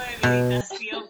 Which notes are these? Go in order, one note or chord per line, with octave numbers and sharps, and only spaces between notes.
B2